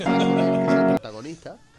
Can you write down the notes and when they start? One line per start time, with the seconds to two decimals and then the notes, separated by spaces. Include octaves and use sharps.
0.06 C#3 F#3 A#3 C#4 F5
0.36 E5
0.67 C#3 F#3 A#3 C#4 E5